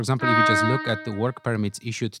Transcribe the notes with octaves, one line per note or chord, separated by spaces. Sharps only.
D#4